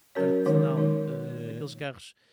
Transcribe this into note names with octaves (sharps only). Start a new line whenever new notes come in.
F#3 C#4 F#4 A#4 C#5
D#3 G#3 D#4 A#4 C#5
D#3 G#3 D#4 A#4 C#5